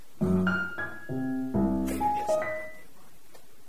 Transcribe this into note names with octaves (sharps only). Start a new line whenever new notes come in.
F#2
F6
G#6
C3
C2
G#5
D#5
B6